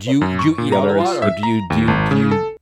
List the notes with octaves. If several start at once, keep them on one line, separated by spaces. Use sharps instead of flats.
F#2
C#6
A#2
A#5
F4
E5
A#5
D#2
G#1
C#3
A4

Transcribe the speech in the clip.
Do you do you eat Whether out a lot, or do you do you do you